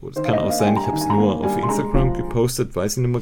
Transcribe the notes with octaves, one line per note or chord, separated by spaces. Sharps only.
D#3 C5
F5
D#5
A#3
F5
G#5
G3 G5
A#5
G#5
D#3
G#5
A#5
A#3 G#5
G3 G#5
C6
G#3 A#5
F3